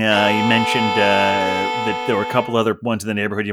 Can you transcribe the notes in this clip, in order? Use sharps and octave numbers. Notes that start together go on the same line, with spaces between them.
B3 A4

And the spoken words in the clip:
uh, you mentioned uh, that there were a couple other ones in the neighborhood you